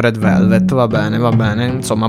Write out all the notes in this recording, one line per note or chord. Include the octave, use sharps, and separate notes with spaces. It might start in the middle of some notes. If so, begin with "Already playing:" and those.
G1 F#3
D#3 A3
A#2
G2
F#2 A#2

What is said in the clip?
Red Velvet, va bene, va bene. Insomma,